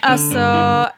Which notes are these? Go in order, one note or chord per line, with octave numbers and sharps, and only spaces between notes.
D3 C#4
G2 D4
D3 E4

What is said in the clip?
alltså